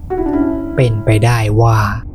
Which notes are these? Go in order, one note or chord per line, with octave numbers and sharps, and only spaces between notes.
F#4
E4
D4
C#4 E4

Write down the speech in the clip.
เป็นไปได้ว่า